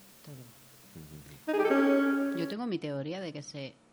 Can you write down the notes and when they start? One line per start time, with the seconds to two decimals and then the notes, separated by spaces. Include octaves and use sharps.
1.48 D#4
1.53 G#4
1.59 G4
1.64 A4
1.70 C#4